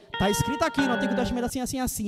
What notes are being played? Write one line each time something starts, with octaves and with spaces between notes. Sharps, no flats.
A#4
G3 G#3 C#5 A5 F#6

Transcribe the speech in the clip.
Está escrito aqui no Antigo Testamento assim, assim, assim.